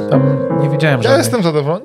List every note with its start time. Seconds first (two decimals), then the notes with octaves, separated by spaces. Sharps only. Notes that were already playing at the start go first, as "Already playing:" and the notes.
Already playing: G#2 A#4 C5
0.13 C4 B4 C#5
0.37 C5
0.50 E3 A4 B4